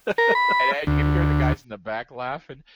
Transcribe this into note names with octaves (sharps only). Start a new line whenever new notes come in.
A#4
B5
D2